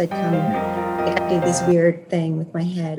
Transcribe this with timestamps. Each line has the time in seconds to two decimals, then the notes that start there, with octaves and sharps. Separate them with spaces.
0.11 G3 D#5 G5
0.33 C5 F5
0.54 F2 A#4 D#5
0.77 F4 A#4
0.98 F2 A#4 D#5
1.20 D#5 G5
1.42 C3 C5 F5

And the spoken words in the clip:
I'd come. Like I did this weird thing with my head.